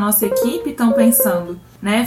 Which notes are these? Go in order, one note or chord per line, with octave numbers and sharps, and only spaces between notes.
A#4
C5
A#4
C#5
C5
C5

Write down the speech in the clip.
nossa equipe estão pensando, né?